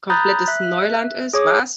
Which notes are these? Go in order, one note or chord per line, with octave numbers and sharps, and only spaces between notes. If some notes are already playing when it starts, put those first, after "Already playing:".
A#5 B5 D#6 F#6 G6 A6
E5 F#6
G#4 C#5 D6 D#6